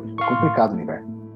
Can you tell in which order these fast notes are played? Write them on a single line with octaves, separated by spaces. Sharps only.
C#6 F5 C6